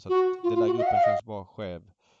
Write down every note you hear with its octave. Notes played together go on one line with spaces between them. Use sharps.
F#4
F4
F4
F#4
D#5
F5
F#5
F5
D#5